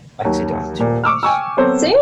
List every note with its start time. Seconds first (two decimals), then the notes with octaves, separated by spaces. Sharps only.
0.24 D#2 F#3
0.79 D#1 A#2
1.04 C#6 D6 E6 F6
1.23 G5 G#5 C#6 E6
1.57 F#3 B3 C4 A4 C5 C#5